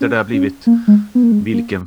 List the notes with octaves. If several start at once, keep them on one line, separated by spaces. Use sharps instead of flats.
C#4
C#4
A#3
G#3
B3
A#3
G#3
A#3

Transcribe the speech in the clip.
där det har blivit vilken